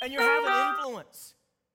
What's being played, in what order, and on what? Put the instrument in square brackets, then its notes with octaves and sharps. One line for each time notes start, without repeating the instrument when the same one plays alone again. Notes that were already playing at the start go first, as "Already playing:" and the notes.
Already playing: [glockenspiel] G7
[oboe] A#4 [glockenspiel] F6
[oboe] G4 [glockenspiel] D#6